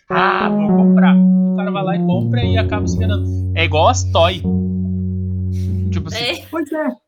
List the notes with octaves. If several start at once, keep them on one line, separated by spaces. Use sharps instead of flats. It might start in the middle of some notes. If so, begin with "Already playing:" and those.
F#3
G#3
F#3
D#3
F3
A#2
F#2
F#2
F2
F#2
F#2